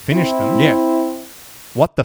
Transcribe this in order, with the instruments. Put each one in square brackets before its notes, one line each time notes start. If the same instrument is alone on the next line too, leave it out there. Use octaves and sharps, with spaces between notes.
[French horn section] C4 E4